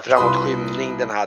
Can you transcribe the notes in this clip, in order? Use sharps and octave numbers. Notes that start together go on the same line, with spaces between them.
C2 F4 B4 B5 C6 D#6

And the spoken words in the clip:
framåt skymning den här